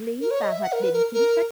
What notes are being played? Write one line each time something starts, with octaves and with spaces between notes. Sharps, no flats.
A#4
C#5
D#5
E5
F#5
A#4
B4
A#4
A#4